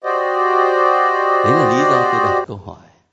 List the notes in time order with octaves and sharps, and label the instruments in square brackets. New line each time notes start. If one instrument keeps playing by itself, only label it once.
[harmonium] F#4 G4 C5 D5 D#5